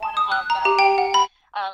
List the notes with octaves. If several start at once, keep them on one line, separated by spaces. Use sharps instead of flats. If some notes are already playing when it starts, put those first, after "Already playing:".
A5
D#6
F#6
A#5
G4
G5
F#5
B5